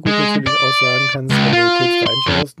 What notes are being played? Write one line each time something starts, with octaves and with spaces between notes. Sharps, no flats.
G#3
D5
C#2
F4
C6
F2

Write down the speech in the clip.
gut natürlich auch sagen kannst, wenn du kurz reinschaust,